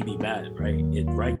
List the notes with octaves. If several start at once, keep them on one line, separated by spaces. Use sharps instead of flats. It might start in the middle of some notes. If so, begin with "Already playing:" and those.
Already playing: A2 F#3 G#4 A4
F#4
D#2 D#3 F#3
F4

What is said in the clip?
be bad, right? It right